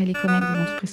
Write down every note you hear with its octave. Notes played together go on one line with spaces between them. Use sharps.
D4
B3
B3
D4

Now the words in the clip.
et les COMEX des entreprises